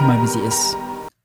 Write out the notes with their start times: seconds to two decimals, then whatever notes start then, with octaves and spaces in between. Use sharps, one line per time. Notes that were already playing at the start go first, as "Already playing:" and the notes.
Already playing: D#3 G3 B3 A#4 A#5
0.51 A#5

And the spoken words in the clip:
nun mal, wie sie ist.